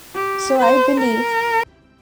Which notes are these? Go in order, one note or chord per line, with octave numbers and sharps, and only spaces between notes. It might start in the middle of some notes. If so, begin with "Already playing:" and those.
G4
C5
A#4